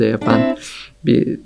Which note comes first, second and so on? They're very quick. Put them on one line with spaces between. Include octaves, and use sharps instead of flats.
D4 E5 C4 E4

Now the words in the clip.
de yapan bir